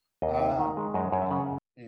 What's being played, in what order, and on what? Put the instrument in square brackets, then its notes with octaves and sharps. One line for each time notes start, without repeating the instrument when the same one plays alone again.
[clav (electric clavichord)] D#2 D#5
D#4
D#3
G#3
F#2 D#5
F#2 C#5
E5
C#3 F#5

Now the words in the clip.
ha